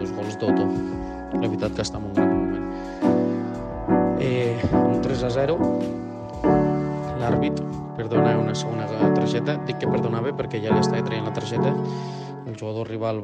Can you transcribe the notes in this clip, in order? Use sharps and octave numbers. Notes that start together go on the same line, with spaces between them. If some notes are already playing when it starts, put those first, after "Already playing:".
Already playing: F#3 C#4 E4
F#3 C#4 E4
F#3 C#4 E4
F#3 C#4 E4
A2 F#3 B3 D4
A2 F#3 B3 D4
A2 F#3 B3 D4
A2 F#3 B3 D4
D3 F#3 A3 D4
D3 F#3 A3 D4
D3 F#3 A3 D4
D3 F#3 A3 D4
C#3 F#3 A3
C#3 F#3 A3
C#3 F#3 A3